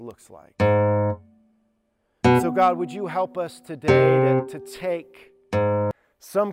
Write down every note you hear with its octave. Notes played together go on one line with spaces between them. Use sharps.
G#2
B2
C3
G#2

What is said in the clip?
looks like. And so, God, would you help us today to, to take some